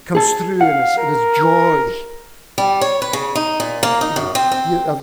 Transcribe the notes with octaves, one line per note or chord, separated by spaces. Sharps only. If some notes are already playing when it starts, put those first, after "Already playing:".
G#4 A5
F5 F#5
A#4
G3
C#5
B4
C#3
D#4
A#2
A#3
D#4
F#2
C4
C4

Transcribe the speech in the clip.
comes through in his, in his joy. You, uh,